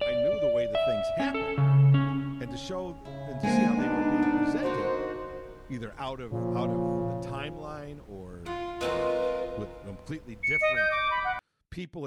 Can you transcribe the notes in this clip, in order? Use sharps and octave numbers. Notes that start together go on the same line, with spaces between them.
D5
E5
C#4
A4
C#3
C#4
C#4
C#3 E4
D3 F3 G#3 A#3 C4 G#5
B3 D4 D#4
C#3
D3 A#3 D#4 F#4 C5
A#2 C#3 F3
F4 F#5
G#3 C4 F4 F#4 A#4 B4
C#7
D#5
G6
D6
B5
F#5